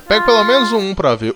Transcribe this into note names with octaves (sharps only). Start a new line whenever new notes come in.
F4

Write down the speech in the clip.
Pega pelo menos um pra ver.